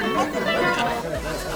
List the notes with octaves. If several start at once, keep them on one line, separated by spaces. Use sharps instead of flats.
F#4 G#4 A4
G2
B4
D5 E5
F4 B4
A#2 A#3